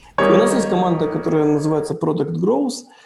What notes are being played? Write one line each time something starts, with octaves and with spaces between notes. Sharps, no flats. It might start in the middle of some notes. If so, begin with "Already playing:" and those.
D#3 G3 A#3 D#4 C#5